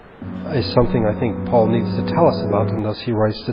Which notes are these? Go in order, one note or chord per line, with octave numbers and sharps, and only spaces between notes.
F#2
B3
F#2
F#3
F#2
B3
F#2
F#3
G#2
B3
E4
G#3
G#2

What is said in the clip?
is something I think Paul needs to tell us about, and thus he writes to